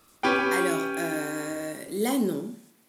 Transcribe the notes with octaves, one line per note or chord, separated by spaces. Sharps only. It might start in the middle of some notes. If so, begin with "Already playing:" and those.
C#4 G4 B4 G5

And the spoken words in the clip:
Alors, euh, là, non.